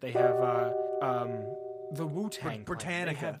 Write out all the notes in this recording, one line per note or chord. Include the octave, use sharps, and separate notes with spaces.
F#4 G4 D5 D#5 F#5